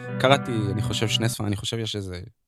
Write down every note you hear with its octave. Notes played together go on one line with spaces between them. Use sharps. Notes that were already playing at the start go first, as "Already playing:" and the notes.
Already playing: B2 B3
G3
G3
B2
B2
G3
B2
G3